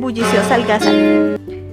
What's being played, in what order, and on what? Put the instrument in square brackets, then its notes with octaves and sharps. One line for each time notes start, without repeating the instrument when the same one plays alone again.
[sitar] B2 G#3 A3 [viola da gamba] F#3
[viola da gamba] G#3 [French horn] D#4 [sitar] F4 [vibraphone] G#4 C#5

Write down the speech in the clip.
bulliciosa algázara,